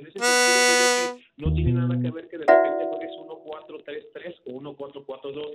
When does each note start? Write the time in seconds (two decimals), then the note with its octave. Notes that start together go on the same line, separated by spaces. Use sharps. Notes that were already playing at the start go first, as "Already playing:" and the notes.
0.21 B3
1.45 D#2
1.66 B2
2.48 E4 F#4 B4 D5 E5 F#5